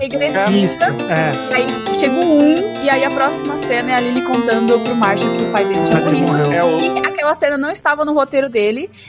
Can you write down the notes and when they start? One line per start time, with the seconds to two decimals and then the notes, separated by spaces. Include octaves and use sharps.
0.10 D3 E4
0.28 C4
0.46 C3 F3
0.63 E4
0.81 A#2 E3
0.99 D4
1.16 A2 C4
1.33 A3
1.51 A#2 C4
1.69 A3
1.86 G2 G4
2.04 C4
2.21 A2 D3
2.40 C4
2.56 A#2 E4
2.75 C4
2.92 C3 E4
3.10 C4
3.27 D3 G4
3.45 E4
3.62 F3
3.80 D4
3.98 F3
4.15 F4
4.34 A#3
4.51 G3
4.68 A3 A#3
4.85 E3
5.03 C3 F3
5.21 A#3
5.39 E2
5.56 G3
5.74 E3 G4
5.91 D4
6.09 D3 C4
6.27 A3
6.44 E4
6.62 C4
6.79 C3 G4
6.97 D4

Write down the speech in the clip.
Regressiva. Isso, é. E aí chega o um, e aí a próxima cena é a Lily contando pro Marshall que o pai dele tinha pai dele morrido. morreu. É o- E aquela cena não estava no roteiro dele.